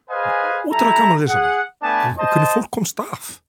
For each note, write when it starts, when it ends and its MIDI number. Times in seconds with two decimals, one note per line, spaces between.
0.10 0.62 68
0.10 0.62 71
0.10 0.62 72
0.10 0.62 75
0.10 0.62 77
0.10 0.62 80
0.71 1.12 55
0.71 1.12 64
0.71 1.12 69
0.71 1.12 82
1.28 1.61 68
1.28 1.61 78
1.82 2.07 57
1.82 2.07 59
1.82 2.07 62
1.82 2.07 80
1.82 2.07 81
2.18 2.56 72
2.18 2.56 75
2.18 2.56 81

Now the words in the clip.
Ótrúlega gaman að lesa hana og, hvernig fólk komst af.